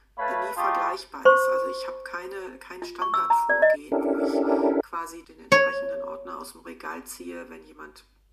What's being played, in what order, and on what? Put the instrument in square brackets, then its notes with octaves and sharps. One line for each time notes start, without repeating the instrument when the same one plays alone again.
[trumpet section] A3 B4 C#5 F5 A5 B5
G#3 F4 G4 A5 C#6 D#6
[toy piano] C5 C6 C#6
F4
C#6
E6
A#5
D5
D#5
[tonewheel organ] C#4 D4 E4 G4 A4 A#4
[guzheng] C#5